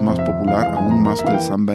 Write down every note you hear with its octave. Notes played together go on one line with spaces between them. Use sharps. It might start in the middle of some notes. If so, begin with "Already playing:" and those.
Already playing: C3
F2
E5
F2
E3 F5
F5
G#3
G#5
F2 A#5
A#3 A#5
E5
E3 F5
G5